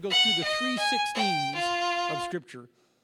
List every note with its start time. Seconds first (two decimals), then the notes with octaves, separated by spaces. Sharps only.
0.10 F#5
0.43 D#5
0.78 G#5
1.14 G5
1.55 F4